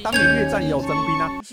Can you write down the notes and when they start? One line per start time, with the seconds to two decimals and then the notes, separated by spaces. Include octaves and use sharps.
0.13 D#2 C#4 G6 G#6 F7
0.83 A5 C#6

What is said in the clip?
当年越战也有征兵啊，